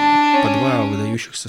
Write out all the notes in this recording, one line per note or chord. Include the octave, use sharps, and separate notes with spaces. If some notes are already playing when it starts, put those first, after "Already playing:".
Already playing: D4
C#4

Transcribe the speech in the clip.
по два выдающихся